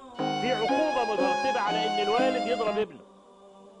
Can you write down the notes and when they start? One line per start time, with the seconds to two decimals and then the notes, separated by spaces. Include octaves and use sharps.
0.18 D#3 G#3 C4 F#5
0.68 C#4 F4 C5 D#5 G#5
1.18 G#3 C#4 F#4 C5 G#5
1.67 F3 G#3 D#4 F#5
2.17 G#3 C4 D#4 F5
2.67 G#3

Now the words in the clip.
في عقوبة مترتبة على أن الوالد يضرب ابنه.